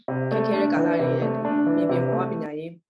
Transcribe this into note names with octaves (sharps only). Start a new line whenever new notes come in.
C3
A3
D4
E3
C3
A3
D4
E3
C3
A3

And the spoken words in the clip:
ခက်ခဲတဲ့ကာလတွေရဲ့ဒီမြေပြင်ပေါ်ကပညာရေး